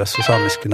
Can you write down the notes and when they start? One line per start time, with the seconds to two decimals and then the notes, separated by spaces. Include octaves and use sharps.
0.15 C5
0.20 G5
0.26 E5
0.32 A#4